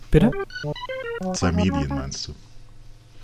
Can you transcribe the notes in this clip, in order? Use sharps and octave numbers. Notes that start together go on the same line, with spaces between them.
D3
G4
F#6
D3
B5
C5
A#4
F#3
C4
G#3
C#4
C#4